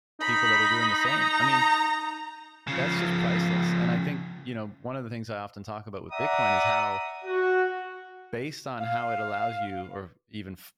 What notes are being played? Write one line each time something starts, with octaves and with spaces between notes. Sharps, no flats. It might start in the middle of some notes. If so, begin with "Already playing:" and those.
D#4 B5
A#5
C#3 F3
D5 E5 F#5 A#5 D#6
F#4
F5